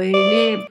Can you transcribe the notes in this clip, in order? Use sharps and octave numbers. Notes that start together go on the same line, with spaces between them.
D5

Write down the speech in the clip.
Ele.